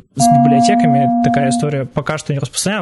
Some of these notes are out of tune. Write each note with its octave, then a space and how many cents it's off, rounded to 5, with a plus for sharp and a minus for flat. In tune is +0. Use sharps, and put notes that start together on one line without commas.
B3 -45 F5 +0